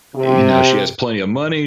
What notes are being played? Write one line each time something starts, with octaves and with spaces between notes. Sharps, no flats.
C3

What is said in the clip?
You know, she has plenty of money.